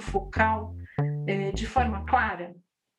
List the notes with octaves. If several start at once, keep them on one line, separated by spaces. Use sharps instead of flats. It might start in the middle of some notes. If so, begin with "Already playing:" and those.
F#1
F2
D3
A1
D#2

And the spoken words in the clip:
focal, eh, de forma clara